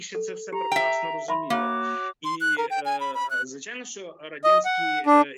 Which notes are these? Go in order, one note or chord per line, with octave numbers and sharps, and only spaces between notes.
A4
G4 A#5
E5 G5
E5 B5 C6
A#3 F#4 C#5 D6
C6
F#6
A#4
G5
G#5
B5
B5
F#6
D#5
F#5
D4